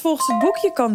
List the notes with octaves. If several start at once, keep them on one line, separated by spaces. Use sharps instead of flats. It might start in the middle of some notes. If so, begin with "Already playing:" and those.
C6
F5
E5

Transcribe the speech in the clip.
volgens het boekje kan